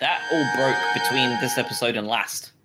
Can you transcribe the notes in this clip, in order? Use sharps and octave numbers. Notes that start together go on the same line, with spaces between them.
A#4 F#5 G#5 G6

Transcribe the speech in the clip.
That all broke between this episode and last.